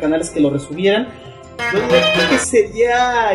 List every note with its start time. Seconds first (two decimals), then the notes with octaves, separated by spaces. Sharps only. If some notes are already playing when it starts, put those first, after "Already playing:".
1.59 A#3
1.76 B2 E3
1.90 F3 D#5
2.01 D#5
2.14 F3 E4 B4
2.28 A#2 A3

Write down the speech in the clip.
canales que lo resubieran yo diré que sería